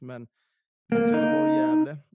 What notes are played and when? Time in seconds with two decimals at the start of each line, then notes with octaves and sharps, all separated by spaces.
0.92 A#3
1.14 D#4